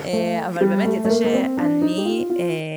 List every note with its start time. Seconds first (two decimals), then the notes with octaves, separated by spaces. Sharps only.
0.13 A3
0.61 G3
0.85 A3
1.05 A3
1.09 A#3
1.24 A#3
1.33 C4
1.57 D4
1.82 D#4
1.97 G4
2.05 F4
2.30 F4